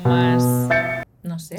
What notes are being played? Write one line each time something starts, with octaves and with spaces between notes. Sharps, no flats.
B2
E5 G6 A6 C#7